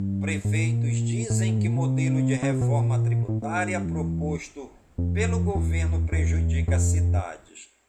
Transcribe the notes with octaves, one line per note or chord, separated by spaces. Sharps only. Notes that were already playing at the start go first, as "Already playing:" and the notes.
Already playing: G2
G#2
A2
A#2
A2
G#2
A#2
C3
C#3
C3
B2
A#2
A2
A2
G#2
G2
E2
F2
E2
E2
F2